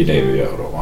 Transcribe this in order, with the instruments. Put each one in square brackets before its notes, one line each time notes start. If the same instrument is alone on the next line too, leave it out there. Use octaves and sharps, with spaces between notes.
[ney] G#4
G4